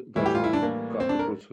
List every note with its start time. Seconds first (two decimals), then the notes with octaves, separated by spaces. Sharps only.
0.16 A2 E3 G3 E4
0.26 G4
0.35 F4
0.44 E4
0.53 D4
0.63 A#3
1.00 C4
1.09 D4
1.19 A#4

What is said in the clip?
должны как-то против